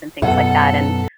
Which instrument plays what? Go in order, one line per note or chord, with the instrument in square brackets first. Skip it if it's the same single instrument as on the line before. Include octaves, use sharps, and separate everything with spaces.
[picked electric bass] F#2 B2 [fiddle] A4 [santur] F#5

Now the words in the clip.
and things like that. And